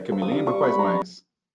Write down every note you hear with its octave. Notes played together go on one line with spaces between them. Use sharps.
E6
D#6
G3 D6
G3 C#6
B3 B5
D4 A#5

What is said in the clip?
Que eu me lembro. Quais mais?